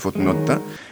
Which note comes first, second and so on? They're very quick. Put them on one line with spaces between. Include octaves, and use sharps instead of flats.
G#3 F#3 D#3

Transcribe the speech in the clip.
φωτεινότητα,